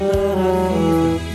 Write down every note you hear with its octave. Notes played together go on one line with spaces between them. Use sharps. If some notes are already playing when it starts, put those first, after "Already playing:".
Already playing: G3
F#3
E3